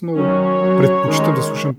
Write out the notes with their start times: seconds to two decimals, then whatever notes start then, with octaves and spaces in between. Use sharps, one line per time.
0.15 D#3 F#3 C#4 C#5
0.60 F#3 C#4
1.07 D#3 G#3 C#4